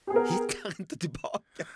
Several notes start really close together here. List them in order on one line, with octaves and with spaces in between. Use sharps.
G4 G#4 B3 A#4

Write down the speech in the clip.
hittar inte tillbaka.